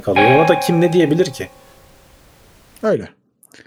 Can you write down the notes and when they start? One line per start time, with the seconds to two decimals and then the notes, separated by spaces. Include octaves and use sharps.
0.16 C5 C#5 G5 G#5